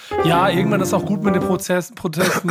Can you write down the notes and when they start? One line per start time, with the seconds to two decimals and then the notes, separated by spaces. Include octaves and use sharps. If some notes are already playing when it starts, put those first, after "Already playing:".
0.11 G#4
0.18 G4
0.26 F#4
0.33 C#2 F3 F4
0.56 C#3 E3
0.79 G2
1.03 D#3
1.25 G2 G3 G4
1.41 G3 G4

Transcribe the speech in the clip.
ja, irgendwann ist auch gut mit den Prozess, Protesten.